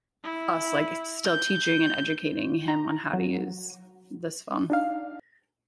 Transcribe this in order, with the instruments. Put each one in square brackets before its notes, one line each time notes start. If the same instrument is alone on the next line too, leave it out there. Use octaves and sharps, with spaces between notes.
[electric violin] E4
G6
[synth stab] A#5
F#3
D4 D#4 F5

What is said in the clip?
us like still teaching and educating him on how to use this phone.